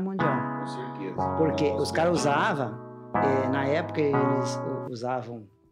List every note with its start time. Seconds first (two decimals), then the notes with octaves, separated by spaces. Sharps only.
0.19 C#3 G#3 B3 E4
1.18 F#2 C#3 F#3 C#4
2.16 B2 A3 D#4
3.14 G#2 E3 B3 E4
4.13 B2 G#3 C#4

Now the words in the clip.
Mundial. Com certeza. Porque Negócio os caras usavam, eh, na época eles usavam,